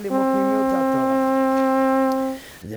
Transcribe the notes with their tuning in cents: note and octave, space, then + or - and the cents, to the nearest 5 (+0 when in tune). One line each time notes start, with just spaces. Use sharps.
C4 +25